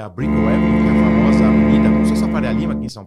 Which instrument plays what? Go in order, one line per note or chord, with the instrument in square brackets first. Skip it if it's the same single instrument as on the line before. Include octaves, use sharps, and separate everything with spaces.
[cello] D2 F3